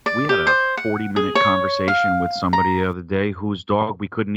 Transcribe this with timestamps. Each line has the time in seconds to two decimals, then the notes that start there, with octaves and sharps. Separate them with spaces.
0.06 D5
0.29 G4
0.47 C5
0.77 F#5
1.16 G#4
1.35 C#5
1.88 F5
2.53 A#5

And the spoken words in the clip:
We had a 40 minute conversation with somebody the other day whose dog we couldn't